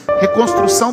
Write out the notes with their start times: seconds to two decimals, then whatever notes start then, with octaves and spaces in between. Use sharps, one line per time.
0.09 D5
0.47 F4
0.57 G4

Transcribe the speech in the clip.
reconstrução